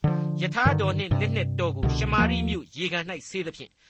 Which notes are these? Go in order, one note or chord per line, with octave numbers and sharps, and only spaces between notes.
D3 F3
G2 D3 D#3
G2 C3
C2 B2 D3
D#2 F3 A#3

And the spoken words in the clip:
ယထာတော်နှင့်လက်နှင့်တော်ကိုရှမာရိမြို့ရေကန်၌ဆေးသဖြင့်